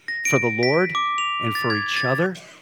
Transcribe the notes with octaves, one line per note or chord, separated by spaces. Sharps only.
A#6
D7
B6
D6
F7
A6
G#6
A6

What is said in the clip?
for the Lord, and for each other,